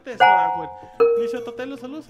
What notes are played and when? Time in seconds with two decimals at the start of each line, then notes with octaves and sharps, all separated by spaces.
0.20 C5 F#5 G#5 A#5
1.00 A#4